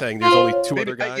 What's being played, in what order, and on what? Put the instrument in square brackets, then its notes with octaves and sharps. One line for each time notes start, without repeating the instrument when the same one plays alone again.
[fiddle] F4
[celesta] C5
C#5